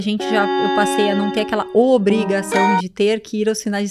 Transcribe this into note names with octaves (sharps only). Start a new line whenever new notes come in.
C#4 F#4
G3 D#4
A#4 F#5 A#5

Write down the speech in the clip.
gente já eu passei a não ter aquela obrigação de ter que ir aos finais